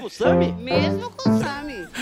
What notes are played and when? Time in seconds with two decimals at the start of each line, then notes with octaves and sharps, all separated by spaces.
0.24 F2 F3
0.71 F3
0.74 G2 G3
1.25 A2 A3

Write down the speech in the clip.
com o Sami? Mesmo com o Sami.